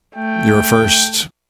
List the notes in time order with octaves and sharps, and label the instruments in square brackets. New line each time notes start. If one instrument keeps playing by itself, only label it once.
[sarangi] A3 [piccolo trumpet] G5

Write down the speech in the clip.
your first,